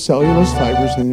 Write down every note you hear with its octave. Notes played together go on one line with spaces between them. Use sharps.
D2 C3 F#3 B3 F#4 A4
D5 F#5